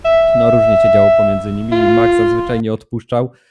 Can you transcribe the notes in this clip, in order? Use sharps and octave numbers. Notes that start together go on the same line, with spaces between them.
E5
F4